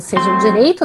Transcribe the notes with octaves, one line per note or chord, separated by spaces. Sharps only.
F#3 A3 C4 C6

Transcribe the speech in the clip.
seja, o direito